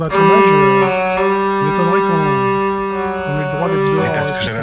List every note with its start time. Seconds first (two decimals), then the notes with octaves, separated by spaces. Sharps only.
0.10 G3
0.81 F#3
1.17 G3
2.91 F#3
3.62 G3
3.97 F#3